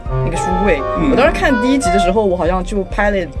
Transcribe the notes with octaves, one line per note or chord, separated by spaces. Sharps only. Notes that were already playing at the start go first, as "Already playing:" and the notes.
C3
C2 G#4 A4 D5 G#5 A5
C4 F#4 G4 D#5
C#3 G3 A3 A#3 D4 G4
B4
F5